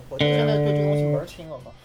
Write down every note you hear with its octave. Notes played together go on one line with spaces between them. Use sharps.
D3